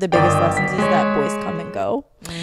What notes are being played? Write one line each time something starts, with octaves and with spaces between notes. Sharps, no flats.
G1 D#3 D5 G5
B6
G#3 C#5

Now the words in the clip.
the biggest lessons is that boys come and go.